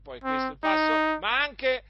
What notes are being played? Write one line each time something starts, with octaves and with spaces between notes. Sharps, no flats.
C4
D#4